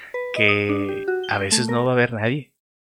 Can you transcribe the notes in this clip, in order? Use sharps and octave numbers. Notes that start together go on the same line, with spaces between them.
B4
D#5
D#6
D4
G4
F#4
G7
A3
A#4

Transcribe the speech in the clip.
que a veces no va a haber nadie.